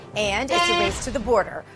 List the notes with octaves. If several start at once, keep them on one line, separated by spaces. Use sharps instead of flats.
F4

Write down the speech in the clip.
And it's a race to the border.